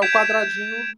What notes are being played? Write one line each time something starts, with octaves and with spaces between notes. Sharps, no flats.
G6 G#6 B6 D7 E7 F7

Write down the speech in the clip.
o quadradinho